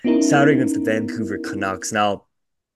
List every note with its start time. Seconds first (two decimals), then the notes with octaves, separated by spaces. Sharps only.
0.05 B3 C#4 D#4 E4 A#4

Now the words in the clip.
Saturday against the Vancouver Canucks. Now,